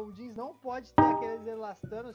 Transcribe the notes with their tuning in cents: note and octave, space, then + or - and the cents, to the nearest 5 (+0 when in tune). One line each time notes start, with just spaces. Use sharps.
D#4 +0 G4 +40 A#5 +30